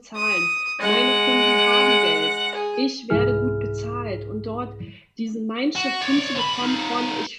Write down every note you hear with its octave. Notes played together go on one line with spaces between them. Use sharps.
D#6
G#3 F#5
G#4
C2 G#2 E3 E4 G#4 F6
F#4
C#5 D5
D3 B5
D#4 F4